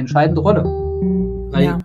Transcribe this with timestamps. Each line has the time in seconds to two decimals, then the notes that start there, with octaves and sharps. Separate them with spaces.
0.11 D3
0.28 F2
0.47 F3
0.64 D#2 G4
0.83 D#2
1.02 F#3
1.19 A#1
1.37 A#1
1.55 F3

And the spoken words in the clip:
entscheidende Rolle. Weil, ja.